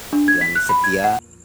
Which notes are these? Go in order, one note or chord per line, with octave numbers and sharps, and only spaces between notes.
D4
G#6
B6
F#6
B5
G#6
F#5